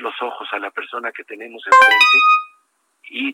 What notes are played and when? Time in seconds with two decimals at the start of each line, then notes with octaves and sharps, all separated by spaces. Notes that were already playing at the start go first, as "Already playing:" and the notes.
1.72 C5
1.82 G5
1.91 B5
2.01 D#6